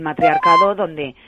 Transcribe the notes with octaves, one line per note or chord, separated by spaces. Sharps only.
F5
G5
C6